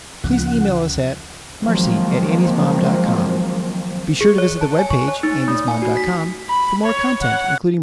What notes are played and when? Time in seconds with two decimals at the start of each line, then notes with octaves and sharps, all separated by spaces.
0.24 D2 C#3 F3 F#5
1.61 D#3 F3 F#3 G#3 A#3 C4
4.21 G#4
4.38 C#5
4.61 A5
4.79 G#5
4.90 C#6
5.08 C#5
5.23 D#4
5.48 A3
5.68 G#5
5.82 F#4
5.97 B6
6.49 B5
6.84 C#5
7.22 F#5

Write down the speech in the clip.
please email us at marcy at andysmom.com. Be sure to visit the webpage, andysmom.com, for more content, including